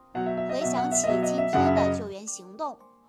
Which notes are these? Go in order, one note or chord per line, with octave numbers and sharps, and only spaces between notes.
B2 F#3 F#5
E5
E5
D#5
B2 F#3 E5
F#5
E5
D#5
B2 F#3 E5
D#5
E5
F#2 C#3 F#3 F#5
E5
D#5